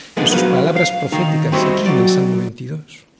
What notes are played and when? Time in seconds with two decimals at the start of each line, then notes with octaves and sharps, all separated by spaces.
0.17 F3 G#3 B3 D4 D#4 G#4
0.31 F#3 B4 F5
0.76 F5
1.12 D#3 D#4
1.52 G3 C4 F#4 D#5 E5
1.86 F#3 D5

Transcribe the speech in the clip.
en sus palabras proféticas aquí en el Salmo 22.